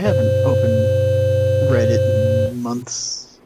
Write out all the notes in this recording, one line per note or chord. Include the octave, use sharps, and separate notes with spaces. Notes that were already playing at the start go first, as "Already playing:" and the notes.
G2 B2 C5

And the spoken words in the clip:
haven't opened Reddit in months,